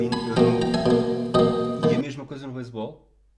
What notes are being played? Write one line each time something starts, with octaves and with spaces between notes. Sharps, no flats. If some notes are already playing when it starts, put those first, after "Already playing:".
Already playing: B2 A#3
G#5 B5
B2 A#3 G5 A#5
G5 A#5
E5 G#5
B2 A#3
B2 A#3 D#5 G5
D#3 A#3